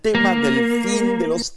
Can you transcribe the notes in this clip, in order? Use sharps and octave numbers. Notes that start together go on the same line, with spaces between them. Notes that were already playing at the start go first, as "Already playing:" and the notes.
A#3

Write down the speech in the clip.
tema del fin de los